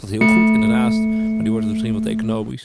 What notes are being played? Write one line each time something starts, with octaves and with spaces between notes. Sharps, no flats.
A3 C#7